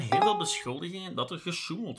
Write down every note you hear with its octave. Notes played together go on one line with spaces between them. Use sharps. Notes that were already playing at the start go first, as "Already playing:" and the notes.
G4
G#4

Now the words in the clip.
heel veel beschuldigingen dat er gesjoemeld